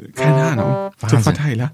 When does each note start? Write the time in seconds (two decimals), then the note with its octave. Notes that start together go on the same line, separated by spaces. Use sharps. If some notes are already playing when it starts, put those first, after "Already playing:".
0.17 C3
0.56 G3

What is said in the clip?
keine Ahnung, zum Verteiler.